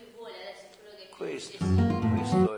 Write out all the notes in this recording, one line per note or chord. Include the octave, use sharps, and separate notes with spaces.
F#2
A#3
F4
A2
B3
F#3